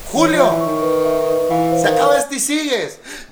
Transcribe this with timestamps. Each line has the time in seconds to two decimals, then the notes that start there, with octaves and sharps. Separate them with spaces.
0.16 E3 C#5
0.33 F3
0.38 E5
0.50 E3
0.61 C#6
0.66 D#3
0.82 B4
1.05 E5
1.28 B4
1.50 E3 F5
1.72 C5
1.83 D#3
1.94 F5